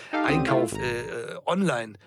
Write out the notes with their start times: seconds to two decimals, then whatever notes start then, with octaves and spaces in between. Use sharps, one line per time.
0.13 D#4 G4 A4 F5
0.28 C#2 D3 C4 G4 D#6 D#7
0.47 A3 E4 F4
0.72 G#1 A#5